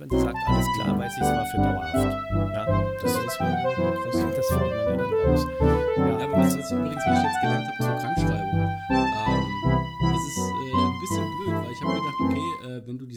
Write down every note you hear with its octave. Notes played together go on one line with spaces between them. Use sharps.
B1 B2 F#3 C4 E4 C6
A5
B1 B2 F#3 C4 E4 B5
B5
D2 D3 G3 B3
G5
D2 D3 G3 B3 F#5
G1 G2 D3 G3 C4
F#5
G1 G2 D3 G3 C4 E5
G1 G2 E3
G1 G2 E3 C5
F#2 E3 B3 B4
C5
E5
F#2 E3 B3 G5
F#5
C5
F#2 E3 B3 E4
F#2 E3 B3 E4
E2 C3 F#3 D5
C5
D5
E2 C3 F#3 B4
B4
A4
D2 C3 E3 B3 D4 C5
D2 C3 E3 B3 D4 A4
B4
A4
F#2 D3 F#3 C4
F#2 D3 F#3 C4 E5
F#2 E3 B3
G5
F#2 E3 B3 F#5
G5
A5
F#5
B2 A3 D4 G5
B2 A3 D4
G1 G2 E3
G1 G2 E3
C2 C3 E3 G3 C4 A5
C2 C3 E3 G3 C4 B5
C2 C3 E3 B3 E4
C2 C3 E3 B3 E4 B5
F#2 F#3 B3
F#2 F#3 B3 C6
C6
G2 E3 A3 E4 B5
G2 E3 A3 E4
F#2 E3 A3 C4 C6
F#2 E3 A3 C4